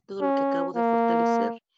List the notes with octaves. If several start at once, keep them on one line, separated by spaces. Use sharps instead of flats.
C#4
A#3